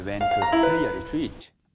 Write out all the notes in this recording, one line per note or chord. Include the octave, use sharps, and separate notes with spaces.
F5
F5
A#5
E4
B4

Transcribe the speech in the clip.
went to a three year retreat.